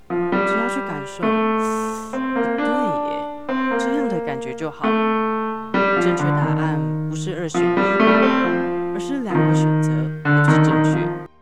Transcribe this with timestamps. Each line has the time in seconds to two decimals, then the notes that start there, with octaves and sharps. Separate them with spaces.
0.10 F3
0.32 G3
1.23 A3
2.13 C4
2.36 A#3
2.58 D4
3.49 C4
3.71 A#3
4.84 A3
5.74 G3
5.96 F3
6.19 D3
6.42 D#3
7.54 F3
7.77 G3
8.00 A3
8.07 G3
8.15 A3
8.22 C4
8.44 F3
9.30 F3
9.35 D#3
10.25 D3
10.48 D#3
10.71 D#3
10.93 F3